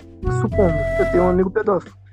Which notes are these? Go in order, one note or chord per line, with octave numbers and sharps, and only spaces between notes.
G2 B2 F#4
F1 F2 E5